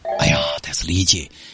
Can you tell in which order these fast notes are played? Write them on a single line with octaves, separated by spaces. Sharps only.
E5 G5 D5 G#5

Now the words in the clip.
哎呀，但是理解。